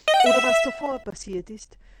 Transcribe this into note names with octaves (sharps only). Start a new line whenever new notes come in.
D#5
G5
F#5
E5